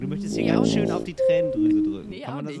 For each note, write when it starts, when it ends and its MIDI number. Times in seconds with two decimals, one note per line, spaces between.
0.30 0.99 33
1.19 1.56 72
1.57 1.90 63